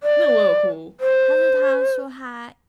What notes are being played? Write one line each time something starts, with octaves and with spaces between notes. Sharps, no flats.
D5
C5